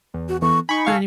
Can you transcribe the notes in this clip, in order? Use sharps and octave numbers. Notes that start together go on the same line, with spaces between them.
E2
F#4
E3 B3 A4 C#6
D#4 G#5 B5 C#6
A4 F5 C#6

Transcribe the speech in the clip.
אני